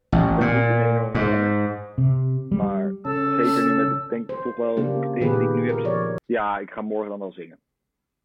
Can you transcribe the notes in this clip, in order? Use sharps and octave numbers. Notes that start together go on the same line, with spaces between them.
A1
A#2
G#2
C3
G3
C#3 C#4 A4 A5 E6
C5
C#3 A#3 D4 G4
A#2 D#3 B3 G4 G#4 B4
A#4
F3 C#5 D5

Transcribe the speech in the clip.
ben niet een enorme zanger, maar zeker nu met, ik denk toch wel de criteria die ik nu heb. Ja, ik ga morgen dan wel zingen.